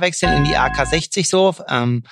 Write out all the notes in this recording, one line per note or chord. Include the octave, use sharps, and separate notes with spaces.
G#1 F#5 C6 G#6 E7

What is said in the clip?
wechseln, in die AK 60 so, ähm,